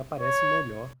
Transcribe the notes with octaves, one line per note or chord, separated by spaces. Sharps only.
C#5